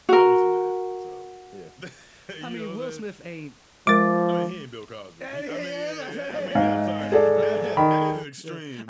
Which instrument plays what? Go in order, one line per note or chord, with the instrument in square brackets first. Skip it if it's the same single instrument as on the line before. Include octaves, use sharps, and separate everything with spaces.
[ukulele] F#4 A#4
[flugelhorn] F3 [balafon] G#3 A#4 [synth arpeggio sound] D6 A6
[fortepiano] G#2 F5
[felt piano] G#4 A4 D5
[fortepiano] D#3 B5